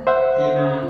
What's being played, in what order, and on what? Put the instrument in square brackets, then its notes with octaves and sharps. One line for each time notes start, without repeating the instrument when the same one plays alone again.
[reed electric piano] C5 E5 F#5